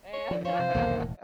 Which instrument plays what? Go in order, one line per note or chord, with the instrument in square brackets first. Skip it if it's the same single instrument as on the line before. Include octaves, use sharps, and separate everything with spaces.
[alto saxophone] C#5
[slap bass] F3 [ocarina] D5
[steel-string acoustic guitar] C5 [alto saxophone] C#5 [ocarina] F5
[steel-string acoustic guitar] C3 [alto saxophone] C5
[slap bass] B1 E2 C3 [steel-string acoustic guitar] D#3 A#3 A4
[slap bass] E1 A2